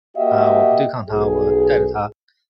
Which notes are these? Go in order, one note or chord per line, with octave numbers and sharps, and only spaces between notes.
A#3 F#4 G4 D#5 E5 G5
B1 G#4